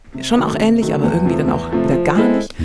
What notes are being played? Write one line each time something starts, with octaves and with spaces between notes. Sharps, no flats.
C3
D#3 F#3 A3
C3
D#3 F#3 A3
E2
C3 F3 A3
E2
C3 F3 A3
F3
G#3 C4 E4 A4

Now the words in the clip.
schon auch ähnlich, aber irgendwie dann auch wieder gar nicht.